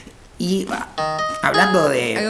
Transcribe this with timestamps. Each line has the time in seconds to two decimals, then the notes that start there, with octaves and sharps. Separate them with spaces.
0.98 D#3
1.19 D#5
1.54 G#4